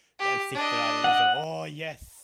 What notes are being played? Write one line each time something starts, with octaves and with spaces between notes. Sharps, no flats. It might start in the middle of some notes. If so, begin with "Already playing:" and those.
G4
D4 D#5
F#5